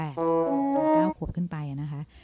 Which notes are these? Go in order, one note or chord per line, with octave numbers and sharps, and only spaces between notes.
E3
C#4
D#4